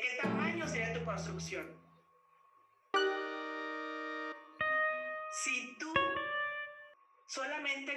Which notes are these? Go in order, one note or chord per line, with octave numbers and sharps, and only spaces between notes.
A#2 F#3 G3 A3 E4 A4
E2
D#4 G4 A#4 D5 F#6
D#5
C#5
D5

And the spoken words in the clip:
qué tamaño sería tu construcción? Si tú solamente